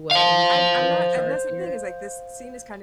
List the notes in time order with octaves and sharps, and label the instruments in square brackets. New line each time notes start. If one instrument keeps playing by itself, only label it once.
[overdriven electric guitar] C5 F5